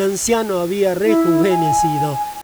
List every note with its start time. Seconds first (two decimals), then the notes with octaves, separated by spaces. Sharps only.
1.05 E4
1.50 G#5